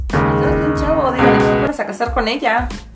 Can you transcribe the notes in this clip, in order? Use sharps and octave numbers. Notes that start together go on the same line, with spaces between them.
D#2 C#3 G#3
C#2 B2 G#3